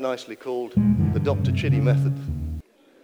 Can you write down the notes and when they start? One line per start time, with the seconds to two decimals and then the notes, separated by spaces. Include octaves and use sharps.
0.77 D#2 A#2 G3 G#3
0.96 A1 F#2 D3 E3
1.12 G2
1.38 F#2 C3
1.68 C#3
2.28 D#2